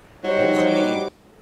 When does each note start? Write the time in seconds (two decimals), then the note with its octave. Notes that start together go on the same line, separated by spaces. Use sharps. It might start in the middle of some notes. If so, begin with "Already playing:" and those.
0.24 F#3 G3 D#4 C5 C#5
0.71 D6